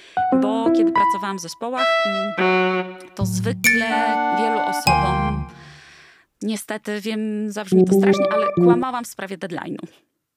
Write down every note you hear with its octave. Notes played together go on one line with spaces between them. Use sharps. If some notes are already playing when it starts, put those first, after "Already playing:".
F#5
C4
E4
B5
E5
F#3
A2 F#3 A3
A#3 A6 C#7 D7
D4 F#5
D2 F3 A#3 G5 G#5 C6
F#3
G3
D5
F3